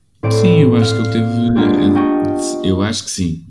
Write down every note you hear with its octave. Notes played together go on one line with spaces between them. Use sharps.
A2 C4 D5 D7
F5
G#3 A#3 B3 D4 F4 G4
D#5 G5 A5 C#6